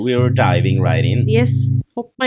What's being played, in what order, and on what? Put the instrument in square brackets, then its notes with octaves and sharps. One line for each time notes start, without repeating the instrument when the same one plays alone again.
[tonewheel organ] G#2 C3